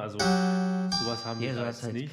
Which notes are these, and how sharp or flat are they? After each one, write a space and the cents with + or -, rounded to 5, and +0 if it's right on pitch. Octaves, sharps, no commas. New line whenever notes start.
F#3 +0 G4 +0 F#5 -15
G5 +25 D6 +0